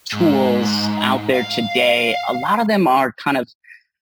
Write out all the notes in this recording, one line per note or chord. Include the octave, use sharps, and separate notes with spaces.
G#2
F5